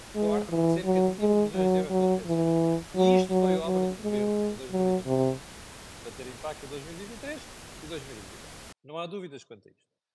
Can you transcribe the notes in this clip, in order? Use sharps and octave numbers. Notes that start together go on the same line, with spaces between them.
G#3
E3
F#3
G#3
F#3
F#3
E3
F#3
F#3
F#3
G#3
F#3
C3